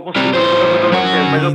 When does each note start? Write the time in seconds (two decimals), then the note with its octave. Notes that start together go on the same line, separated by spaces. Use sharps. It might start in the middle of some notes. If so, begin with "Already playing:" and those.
0.16 C3 G3
0.33 A2 C5
0.92 F#2 F#4